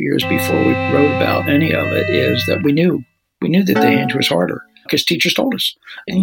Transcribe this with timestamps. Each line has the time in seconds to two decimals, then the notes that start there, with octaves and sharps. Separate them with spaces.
0.23 G2 E3 C4
1.83 D#5
3.75 A3 C#4 A4 F#5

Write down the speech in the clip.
years before we wrote about any of it is that we knew we knew that the hinge was harder because teachers told us. And